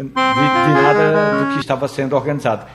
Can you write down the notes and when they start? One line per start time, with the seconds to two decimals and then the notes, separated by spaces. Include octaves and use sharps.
0.16 C4 C6
0.36 C4
0.55 F4
0.75 G#4
0.94 G#3
1.13 G#3
1.32 C#4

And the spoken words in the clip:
de, de nada do que estava sendo organizado.